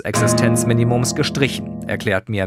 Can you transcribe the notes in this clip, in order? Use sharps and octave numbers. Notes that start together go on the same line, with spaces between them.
E2 A#2 G#3